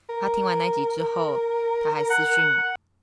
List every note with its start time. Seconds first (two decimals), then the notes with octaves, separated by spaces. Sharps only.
0.09 A#4
2.10 F#5